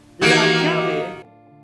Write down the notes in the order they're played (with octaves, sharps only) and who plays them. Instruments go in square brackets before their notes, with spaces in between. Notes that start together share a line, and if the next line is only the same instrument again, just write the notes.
[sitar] D#3 A#3 F#4 [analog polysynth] E3 G4 D6